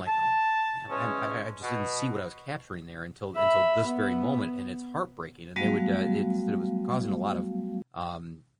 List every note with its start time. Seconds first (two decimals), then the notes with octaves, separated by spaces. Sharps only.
0.08 A5
0.89 E2 G#3 C#4
1.62 B2
3.35 E5 B5
3.86 B3
5.56 F#3 G3 A3 B3 F#4 F5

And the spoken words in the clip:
Like, oh man, I, I I just didn't see what I was capturing there until until this very moment, and it's heartbreaking. And they would uh, they said it was causing a lot of um,